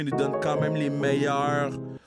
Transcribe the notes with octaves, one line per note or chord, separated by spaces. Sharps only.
D#3 A3 D#4 F#4
G#4
C#5
C5
D#3 A3 D#4 C5
C3 E3 G#3
C3 E3 G#3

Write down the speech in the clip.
ils nous donnent quand même les meilleurs